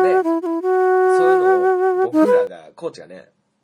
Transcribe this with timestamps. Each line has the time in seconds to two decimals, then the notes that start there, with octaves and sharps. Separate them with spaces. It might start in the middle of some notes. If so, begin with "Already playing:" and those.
Already playing: F#4
0.24 E4
0.42 F#4
0.46 E4
0.62 F#4
2.12 D#4
2.27 B4